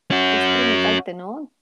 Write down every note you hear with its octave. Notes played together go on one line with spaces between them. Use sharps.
C#4 F#4